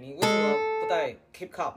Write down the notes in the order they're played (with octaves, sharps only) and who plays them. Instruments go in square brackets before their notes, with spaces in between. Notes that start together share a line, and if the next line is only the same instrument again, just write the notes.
[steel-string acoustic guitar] G#3 A4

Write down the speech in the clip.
你为什么不带 keep cup？